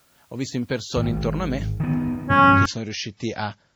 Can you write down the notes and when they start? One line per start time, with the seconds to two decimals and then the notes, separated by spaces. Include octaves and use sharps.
0.96 G#1
1.80 D#3 B3
2.30 G2 F3 G#3 C#4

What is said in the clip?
ho visto in persone intorno a me che sono riusciti a